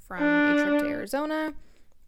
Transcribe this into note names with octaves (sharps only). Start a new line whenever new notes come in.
D4